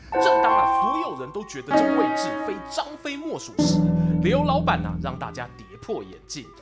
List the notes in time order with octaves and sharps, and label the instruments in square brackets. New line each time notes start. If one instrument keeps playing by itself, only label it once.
[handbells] E4 C5 F#5 A5
G5 C6 C#6
[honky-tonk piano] C#4 D#4
[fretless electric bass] E1 E3 F#3 D4